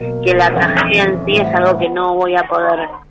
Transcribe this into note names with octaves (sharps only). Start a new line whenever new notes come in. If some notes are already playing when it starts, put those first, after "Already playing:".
Already playing: B2 F#3 A#3
G1 F2 C#3 E3
A2 E3 G3 C4 E4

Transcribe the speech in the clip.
que la tragedia en sí es algo que no voy a poder